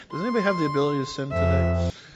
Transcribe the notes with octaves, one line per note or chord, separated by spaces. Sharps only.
C6
F2 E5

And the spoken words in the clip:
Does anybody have the ability to sin today?